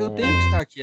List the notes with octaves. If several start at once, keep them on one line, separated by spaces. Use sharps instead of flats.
F2 C5